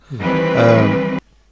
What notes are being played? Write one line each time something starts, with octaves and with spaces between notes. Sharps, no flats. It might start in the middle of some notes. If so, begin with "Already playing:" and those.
D#3 E3 G3 C4 B4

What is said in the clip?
Mm. Um,